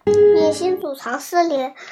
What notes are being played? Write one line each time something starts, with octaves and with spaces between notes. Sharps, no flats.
G#4
D4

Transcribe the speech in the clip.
冰心储藏室里。